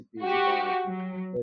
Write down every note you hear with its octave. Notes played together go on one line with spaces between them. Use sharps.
F#4 G4
F#3